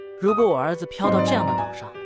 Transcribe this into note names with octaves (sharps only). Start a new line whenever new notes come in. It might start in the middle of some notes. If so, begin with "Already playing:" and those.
D#6
C#6
G#2 F#3 C4 D#4 C6
G#5
A#5
A#5
G#5